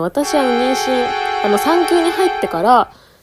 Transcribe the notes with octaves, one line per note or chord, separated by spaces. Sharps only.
F#4 G#4 A4 F#5 G5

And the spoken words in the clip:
私、あの、妊娠、あの、産休に入ってから、